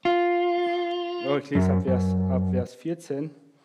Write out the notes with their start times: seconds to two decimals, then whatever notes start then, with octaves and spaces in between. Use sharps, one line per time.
0.05 F4
1.55 F#2
1.88 F#2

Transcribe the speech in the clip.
ja, ich lese ab Vers, ab Vers 14.